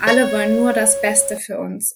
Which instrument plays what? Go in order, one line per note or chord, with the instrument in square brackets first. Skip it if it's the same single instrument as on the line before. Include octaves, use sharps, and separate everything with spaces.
[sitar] C#5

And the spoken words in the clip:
Alle wollen nur das Beste für uns.